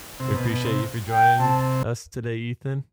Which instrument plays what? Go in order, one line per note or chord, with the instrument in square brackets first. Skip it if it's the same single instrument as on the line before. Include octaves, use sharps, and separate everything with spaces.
[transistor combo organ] C3
B2
B2
C3
[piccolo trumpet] G5
[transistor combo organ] C3 [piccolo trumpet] A5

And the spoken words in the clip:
We appreciate you for joining us today, Ethan.